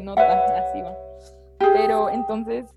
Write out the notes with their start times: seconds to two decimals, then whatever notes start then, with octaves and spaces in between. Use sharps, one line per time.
0.17 B4 C#5 E5 F#5
1.60 G4 G#4